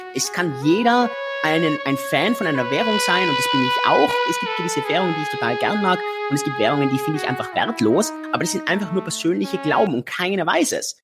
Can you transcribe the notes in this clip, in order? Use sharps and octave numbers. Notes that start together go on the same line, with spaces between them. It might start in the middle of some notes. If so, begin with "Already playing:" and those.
Already playing: F#4
G#4
B4
C#5
C#5
B4
B4
A4
G#4
F#4
E4
D#4
A3
C#4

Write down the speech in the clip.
Es kann jeder einen, ein Fan von einer Währung sein und das bin ich auch. Es gibt gewisse Währungen, die ich total gern mag und es gibt Währungen, die finde ich einfach wertlos, aber das sind einfach nur persönliche Glauben und keiner weiß es.